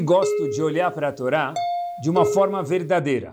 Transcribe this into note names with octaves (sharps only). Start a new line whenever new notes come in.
G#4
F5
G#4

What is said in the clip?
gosto de olhar para a Torá de uma forma verdadeira.